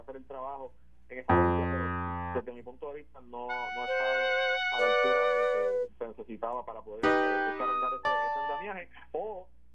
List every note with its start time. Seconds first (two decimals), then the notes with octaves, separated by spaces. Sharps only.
1.29 F2
3.50 F#5
3.88 C5
4.79 B4 D5
7.03 D#4 G4 B4 G5
7.59 D#6
8.05 D5 A5